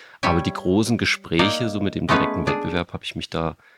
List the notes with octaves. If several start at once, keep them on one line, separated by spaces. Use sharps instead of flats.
G3 C#5 E5 G5 G#5
A#3 D#4 D5 F5
G#3 A3 B3 C#4 G#4 B4
D4 G#4